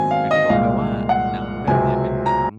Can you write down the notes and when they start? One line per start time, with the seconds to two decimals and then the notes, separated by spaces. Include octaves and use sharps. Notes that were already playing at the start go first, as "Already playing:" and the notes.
Already playing: G#2 D#3 F#3 C4 G#5
0.11 F5
0.31 D#5
0.49 C2 A#2 G#3 F5
1.09 F#5
1.67 C#2 C3 F#3 C4 G#5
2.26 A#5